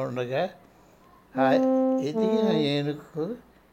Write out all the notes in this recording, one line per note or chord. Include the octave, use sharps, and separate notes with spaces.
C4
A3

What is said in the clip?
ఉండగా ఆ ఎదిగిన ఏనుగు